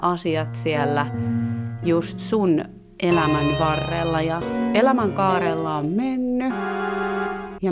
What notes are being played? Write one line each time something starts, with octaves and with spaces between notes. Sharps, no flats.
A#2
B3 A#4 F#5
G#2 A#3
F#3 G#3 F4
C#2 D#5 C6 E7
A#3 C#4 F#4 B4
G#2 C#3
G3 A3 G4 D#5 F5
G3 F4 F#4 G#4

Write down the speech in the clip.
asiat siellä just sun elämän varrella ja elämän kaarella on mennyt ja